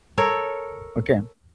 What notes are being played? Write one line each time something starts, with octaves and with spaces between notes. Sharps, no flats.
A4 A#4 C#5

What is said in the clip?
ஓகே